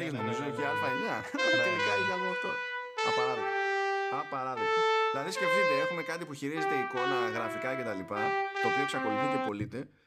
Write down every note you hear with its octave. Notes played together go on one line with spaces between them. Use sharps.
A4
B4
C5
B4
B4
A4
G4
A4
C5
G4
F#4
E4
G4
G4
C4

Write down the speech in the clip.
λέγεις ναι, νομίζω ναι, ναι, και ναι. Α9. Ναι, Τελικά ναι. είχε Α8. Απαράδεκτο. Απαράδεκτο. Δηλαδή σκεφτείτε, έχουμε κάτι που χειρίζεται εικόνα, γραφικά κτλ. Το οποίο εξακολουθεί και πωλείται